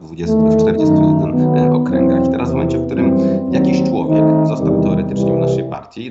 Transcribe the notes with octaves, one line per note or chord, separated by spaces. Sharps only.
E2 D#3 A3
F#2 D#3 A3 D#4
D#3 F#3 B3
E2 B2 F#3 C4 E4
E2 C3 E3
F#2 E3 G3 C4
D#2 D#3 F#3 C4
D#3 A3 C4 D#4
E2 C3 D#3 G3
C2 C3 E3 G3